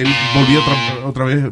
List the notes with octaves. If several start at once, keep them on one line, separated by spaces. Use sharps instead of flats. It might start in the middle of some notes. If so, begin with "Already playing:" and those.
A#2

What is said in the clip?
él volvía otra, otra vez